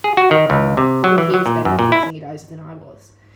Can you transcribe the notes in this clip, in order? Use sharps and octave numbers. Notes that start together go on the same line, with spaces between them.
G#4
F#4
D#3
C#2
C3
F#3
E3
F#3
A#2
F#2
A#2
E4